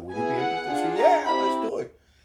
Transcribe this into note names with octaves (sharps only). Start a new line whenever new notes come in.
B3 E4 G#4 G#5
F#5
D4 F4 G#4
A#5
C4 E4 G4 B5